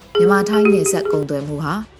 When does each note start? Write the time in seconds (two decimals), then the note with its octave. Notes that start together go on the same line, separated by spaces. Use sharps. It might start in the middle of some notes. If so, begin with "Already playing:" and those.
0.15 G#4
0.53 G#4
0.65 G4
0.86 G4
1.06 G#4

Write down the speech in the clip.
မြန်မာထိုင်းနယ်စပ်ကုန်သွယ်မှုဟာ